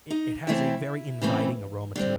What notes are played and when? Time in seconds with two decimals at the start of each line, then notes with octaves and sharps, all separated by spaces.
0.10 D#4 D#5
0.47 C#3 E3 A3 C4 E4 E5
1.22 C#3 E3 A3 C4
1.96 D3 G3 C4